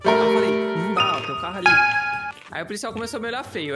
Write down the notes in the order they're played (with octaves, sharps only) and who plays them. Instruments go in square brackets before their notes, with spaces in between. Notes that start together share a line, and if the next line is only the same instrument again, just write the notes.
[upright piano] G3 A3 A#4
D#6 D#7 F7
[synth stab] G#5 [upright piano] F6 D#7